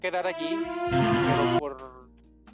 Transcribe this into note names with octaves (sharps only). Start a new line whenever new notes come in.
E4
F4
C3
A2
B2
C3
B2